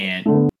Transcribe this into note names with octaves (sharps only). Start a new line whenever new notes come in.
D3 A3
B3